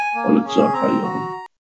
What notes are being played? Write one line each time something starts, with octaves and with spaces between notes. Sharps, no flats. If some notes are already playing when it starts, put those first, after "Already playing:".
Already playing: G#5
A#3
C#4 G#4
C4 A#5
F#4